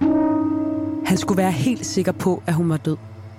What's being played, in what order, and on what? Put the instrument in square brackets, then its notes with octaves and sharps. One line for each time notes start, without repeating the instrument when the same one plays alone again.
[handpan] C#4 D#4 E4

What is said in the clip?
Han skulle være helt sikker på, at hun var død.